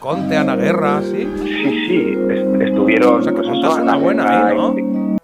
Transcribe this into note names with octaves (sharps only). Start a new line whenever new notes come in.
G3 C4 D#4 F5
D#5
C#5
C5
G3 A#3 F4 A#4
A#3 F4 G4
G#3 D#4
A#3 D#4 G#4
G3 C4 F4 A#4
C5
G3 C4 D#4
G#3 C4 D#4
A#3 C#4 F4 C#5
A#3 C#4 F4 F5
D#5
A#3 C#4 F4 C#5
A#3 D#4 C5
C#5
G3 A#3 C#4
G3 A#3 D#4 D#5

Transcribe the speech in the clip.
Conte, Ana Guerra, ¿sí? Sí, sí, est- estuvieron. O sea, pues eso, una Ana buena Guerra, ahí, ¿no? y-